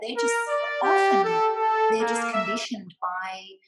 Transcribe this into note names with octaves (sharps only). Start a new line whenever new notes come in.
A#4
D5
G4
A4
A4
A#3
E5